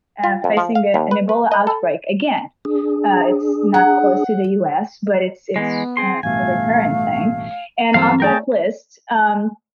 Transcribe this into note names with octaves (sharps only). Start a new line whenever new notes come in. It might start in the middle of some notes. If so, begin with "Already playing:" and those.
F4
F2
F3
F5
D#2
B4
B4
D#5
A4
D4 G#4
F#5
E3 G#3 B3
C4 G#4 C6
A1 G2 B2 A3 F5 G#5
G2 E3 F#3 C4 A4 C5 F5 A5
A3 G#4 A#4 G5 A5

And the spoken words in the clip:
uh, facing a, an Ebola outbreak again. Uh, it's not close to the U.S., but it's it's uh, a recurrent thing. And on that list, um,